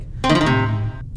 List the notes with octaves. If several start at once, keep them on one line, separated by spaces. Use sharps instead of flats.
C4
D#3
F3
D#3
C3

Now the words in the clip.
Mm-hmm. Um,